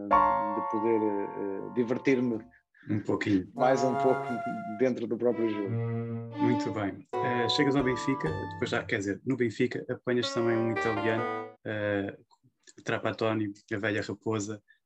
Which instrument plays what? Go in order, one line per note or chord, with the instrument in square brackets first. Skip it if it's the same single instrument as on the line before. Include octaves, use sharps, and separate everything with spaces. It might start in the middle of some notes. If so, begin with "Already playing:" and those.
[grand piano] C#5 F5 A5 A#5 C6 C#6
[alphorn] C#3 [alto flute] F5
[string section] E4
A#2
D4
[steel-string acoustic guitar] A2 F#4 B4
[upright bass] D3 [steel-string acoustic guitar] D4 E4
[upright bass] G2 E3 [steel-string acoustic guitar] A5
[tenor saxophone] C#4
[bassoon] G3
[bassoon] D#2 [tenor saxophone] G4
[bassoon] D4 [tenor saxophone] F4
[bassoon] A2 [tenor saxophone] B3